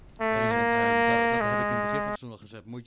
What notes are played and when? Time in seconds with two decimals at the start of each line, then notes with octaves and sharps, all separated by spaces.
0.20 A3
0.51 A#3
1.41 G#3